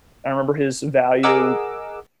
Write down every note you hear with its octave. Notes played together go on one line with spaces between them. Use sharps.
G#4 A#4 D#5 F#5 D6 E6